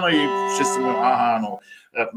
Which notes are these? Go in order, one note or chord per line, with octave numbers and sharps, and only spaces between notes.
G3 D5 E5 F#5 B5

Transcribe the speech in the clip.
No i wszyscy mówią, aha, no